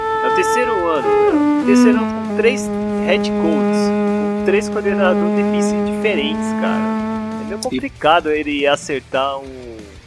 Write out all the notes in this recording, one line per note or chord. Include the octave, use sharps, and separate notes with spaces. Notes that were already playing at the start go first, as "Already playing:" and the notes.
Already playing: A4
G#4
D4
B3
A3
G#3
G#3
A3